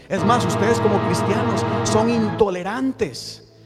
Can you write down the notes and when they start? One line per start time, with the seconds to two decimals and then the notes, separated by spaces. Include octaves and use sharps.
0.17 G2 A#2 D#3 G#3 A#3 E4
2.12 A2 E3 G#5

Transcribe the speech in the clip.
Es más, ustedes como cristianos son intolerantes.